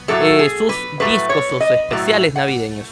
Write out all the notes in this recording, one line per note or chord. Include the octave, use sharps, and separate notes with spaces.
A2 F#3 A3 A4
G#4
B4
A2 F#3 A3 B4
C#5
D#5
A2 F#3 A3
F#5